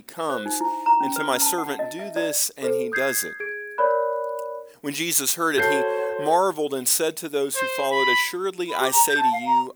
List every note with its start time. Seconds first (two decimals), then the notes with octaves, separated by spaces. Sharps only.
0.30 C5
0.46 D#4
0.61 E4
0.86 A#5
1.00 C#4
1.16 B4
1.42 A5
1.58 F#5
1.79 D#5
1.99 E5
2.16 D5
2.62 A4 C5
2.92 D#6 G6 G#6 C7
3.40 G#4 G#6 D7
3.78 A#4 C#5 D5 B5 F#6
5.58 F#4 A4 C5 C#5 G6 C7
7.56 C5
7.92 B5
8.68 B5
8.80 G4
8.92 A#5
9.07 G6
9.18 A5
9.31 F5
9.46 A#5